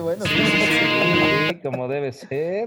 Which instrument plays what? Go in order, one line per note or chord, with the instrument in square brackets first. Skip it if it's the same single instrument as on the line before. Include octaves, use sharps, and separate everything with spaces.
[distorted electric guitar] G#3
[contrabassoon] D3 [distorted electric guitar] A#3
[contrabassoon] D#3 [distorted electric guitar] G#3
[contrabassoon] D#3 [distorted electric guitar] G#3
[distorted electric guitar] B3
A#3
G#3
[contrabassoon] F3
[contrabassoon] D#3 [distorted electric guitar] G#3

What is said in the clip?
bueno. Sí, sí, sí. Sí, como debe ser.